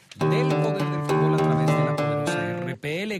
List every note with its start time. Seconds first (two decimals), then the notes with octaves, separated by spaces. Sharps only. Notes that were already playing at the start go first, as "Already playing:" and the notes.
0.21 D#2
0.51 D3
0.80 D3
1.09 D#2
1.38 D#2
1.68 D3
1.98 D3
2.27 F3